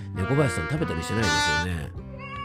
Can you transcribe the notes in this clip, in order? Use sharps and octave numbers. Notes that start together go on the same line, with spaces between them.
A#3
B3
D4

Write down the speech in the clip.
猫林さん食べたりしてないですよね。